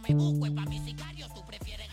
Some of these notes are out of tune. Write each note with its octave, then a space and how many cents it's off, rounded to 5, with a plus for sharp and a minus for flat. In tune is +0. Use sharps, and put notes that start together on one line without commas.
D3 +5